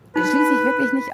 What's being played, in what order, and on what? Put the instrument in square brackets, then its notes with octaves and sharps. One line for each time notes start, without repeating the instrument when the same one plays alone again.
[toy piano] D#4 [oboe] B4